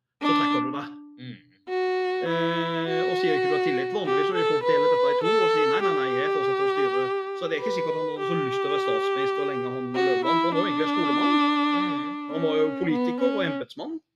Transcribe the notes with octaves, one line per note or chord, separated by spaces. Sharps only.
D4
F#4
E4
F#4
G4
A4
B4
A4
G4
B4
G4
F#4
E4
D4
C#4
B3
C#4